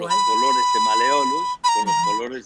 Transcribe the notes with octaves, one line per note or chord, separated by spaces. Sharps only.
B5
B5
A#5
A#5
B5